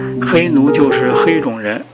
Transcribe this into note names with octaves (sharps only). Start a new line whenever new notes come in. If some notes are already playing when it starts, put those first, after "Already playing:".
Already playing: C2 G3
B2
B2
G#4 A#4
C2
G4 A4
G3
G#4 A#4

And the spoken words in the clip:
黑奴就是黑种人。